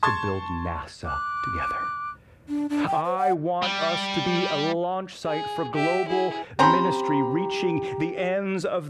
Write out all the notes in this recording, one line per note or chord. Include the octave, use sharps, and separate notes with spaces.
A5 C6 C#6 G#6 A6
D6 F#6
D4
D4
G5
C5
F#5
G3
G#4
G4 E5
E4 G#4
C4 C#4 G4 C5 A#5 B5